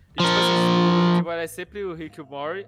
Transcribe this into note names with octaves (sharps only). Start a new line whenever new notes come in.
F3 A#4